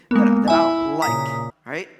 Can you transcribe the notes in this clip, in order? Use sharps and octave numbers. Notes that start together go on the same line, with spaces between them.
G#3 A#3 B3
E4 E5 G#5
A#2 C#3 A#5 D#6 B6